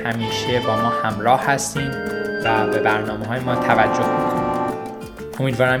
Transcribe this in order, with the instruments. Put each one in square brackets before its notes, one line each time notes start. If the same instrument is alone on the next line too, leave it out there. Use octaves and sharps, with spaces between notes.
[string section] G#1 E3 A4
[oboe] D5
[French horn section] G#2 D3 G#3 [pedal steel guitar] A#4 F5 [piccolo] G6
[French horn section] G3 C4 G#4 [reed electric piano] D#4 F#4 D#5 [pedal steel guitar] F5 D#6
[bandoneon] B2 F3 C4 D4